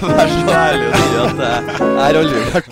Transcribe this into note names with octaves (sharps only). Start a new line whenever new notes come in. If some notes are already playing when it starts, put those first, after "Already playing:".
E2 C#3 E3 A3 D4 D#4
F4
F#4
G#4
G2 D3 G3 C4 E4 G4
G#4
A3 C#4 F#4 B4 C#5 D#5
D5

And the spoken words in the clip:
være så ærlig å si at jeg, jeg har aldri vært